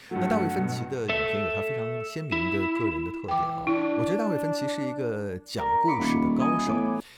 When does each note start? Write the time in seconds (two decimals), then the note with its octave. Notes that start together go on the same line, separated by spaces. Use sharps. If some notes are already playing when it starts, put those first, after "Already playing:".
0.11 G2 F#3 A3 F#5
0.58 B2
1.09 A4 E5
2.32 E4
3.28 E3 G5 D6
3.67 D4 E4
5.57 D4 A#4
5.88 B5 C#6 D6
5.99 D#1
6.39 E4 D#5 G#5
6.67 A2 E3 B3 D6